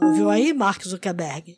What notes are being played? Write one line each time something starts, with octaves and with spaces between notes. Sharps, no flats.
D#4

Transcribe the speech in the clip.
Ouviu aí, Mark Zuckerberg?